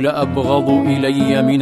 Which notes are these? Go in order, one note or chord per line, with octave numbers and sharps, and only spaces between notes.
F2
E4
C#4
C#3
A3